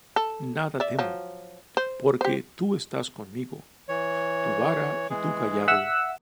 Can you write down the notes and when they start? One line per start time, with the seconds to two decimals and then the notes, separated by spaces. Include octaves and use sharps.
0.16 A4
0.80 D5 E5
0.99 F3 F#3
1.77 C5
2.21 G4 C5
3.89 E3 C#5
5.10 E3 G#3 G#4
5.68 E5 F#5 E6